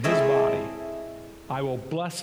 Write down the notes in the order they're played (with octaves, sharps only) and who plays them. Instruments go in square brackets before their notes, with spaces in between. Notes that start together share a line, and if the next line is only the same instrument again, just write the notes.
[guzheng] G#3 C4 E4 A4 C#5 D#5